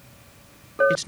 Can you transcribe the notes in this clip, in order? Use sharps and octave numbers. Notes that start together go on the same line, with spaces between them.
A4 C#5